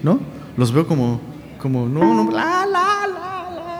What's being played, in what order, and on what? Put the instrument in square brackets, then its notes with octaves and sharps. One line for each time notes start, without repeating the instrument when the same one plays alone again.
[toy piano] E4